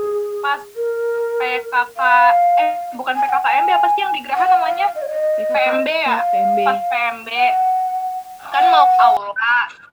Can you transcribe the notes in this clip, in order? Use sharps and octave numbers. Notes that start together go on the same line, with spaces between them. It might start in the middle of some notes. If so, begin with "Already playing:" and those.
Already playing: G#4
A#4
F5
G#5
F#5
G#5
F#5
F5
D#5
C#5
D#5
F5
F#5
F#5